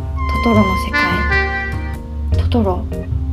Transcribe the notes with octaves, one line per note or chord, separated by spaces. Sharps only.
C6
D4 C6
G4 G5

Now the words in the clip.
トトロの世界。トトロ？